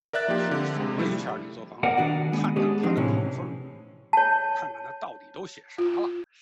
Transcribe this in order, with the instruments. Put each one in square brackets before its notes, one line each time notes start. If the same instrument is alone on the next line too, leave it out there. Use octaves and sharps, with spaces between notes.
[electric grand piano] A#4 D5 E5 F#6 A6
F3 A#3 D#4 F4 G4
D3 C4
C3 G#3
F3 G3 A3 E4
[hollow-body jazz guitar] B3 A#4 D5 F#5
D#3 D4 F#4 D5
G#3 B3
G#3 B3 C#4 D4 G4 G#4
F3 G3 C4 D4 D#4
A2 C3 E3 C#4
[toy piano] C#5 A5
[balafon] F4